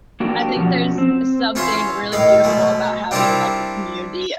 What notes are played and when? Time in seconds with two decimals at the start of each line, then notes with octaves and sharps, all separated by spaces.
0.20 A#3 D4 F#4 G4 A#4 G5
0.56 B2 F3 C#4 F#4
0.98 C4
1.55 E2 C#4 F4 E5 F5 C6
2.12 A2 D#3 D#4 F5
2.44 B2 G#3 A3
3.11 G3 C4 D4 E4 F4 A#4